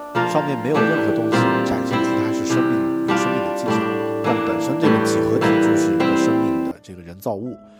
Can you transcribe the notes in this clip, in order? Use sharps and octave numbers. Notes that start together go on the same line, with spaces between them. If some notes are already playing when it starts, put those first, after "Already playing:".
Already playing: D4
F3 A#3 F4 A#4
E3 A3 D4 G4
A#2 G3 C4 F4
G3 C4 E4
C3 E3 G3
G3 D4 F4
A2 G3 D4
E3 A#3 D4
A2 E3 G3
E3 G3 A#3 E4
G3 C4 E4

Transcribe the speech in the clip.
上面没有任何东西展现出它是生命有生命的迹象，但本身这个几何体就是一个生命的这个人造物，